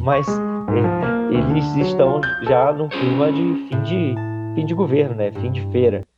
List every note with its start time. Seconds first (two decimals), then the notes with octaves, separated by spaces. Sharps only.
0.12 C#6
0.27 G#3
0.68 G#2
0.84 F3
1.02 A#3
1.34 D2
1.50 D3
1.80 F#3
2.05 F4
2.23 G6
2.46 A4
2.91 C#4 F4 G#4 C5 C#5
3.72 A2
4.16 A5
5.35 G2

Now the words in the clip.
mas é, eles estão já num clima de fim de fim de governo, né? Fim de feira.